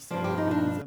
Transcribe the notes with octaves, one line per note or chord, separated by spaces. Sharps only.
G2 F3 D5
G4
D#4
D4